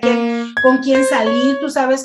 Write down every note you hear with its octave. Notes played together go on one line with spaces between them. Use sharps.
A#3
G#6
C5
C#5